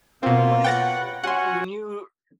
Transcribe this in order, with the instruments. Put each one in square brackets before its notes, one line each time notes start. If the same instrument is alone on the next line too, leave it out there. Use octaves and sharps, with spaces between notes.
[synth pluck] B2 C4 [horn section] A#3 F4
[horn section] B4 C#5 F#5 [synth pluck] G5 A6 A#6
[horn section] C#4 F#4 [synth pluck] F#5 C6